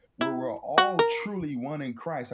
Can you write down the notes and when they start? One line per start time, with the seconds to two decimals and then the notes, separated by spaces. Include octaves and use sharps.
0.21 E4
0.78 F#4
0.99 A#4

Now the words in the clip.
where we're all truly one in Christ.